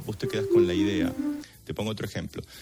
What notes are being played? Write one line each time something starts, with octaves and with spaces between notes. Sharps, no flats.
G4
F4
D#4
C4
D4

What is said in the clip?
vos te quedás con la idea. Te pongo otro ejemplo.